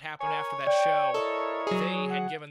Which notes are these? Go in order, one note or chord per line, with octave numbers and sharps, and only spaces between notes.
A#4 C#5 G#5
D5 G5
E4 A4 A#4 D#5
F#3 G#4
F#5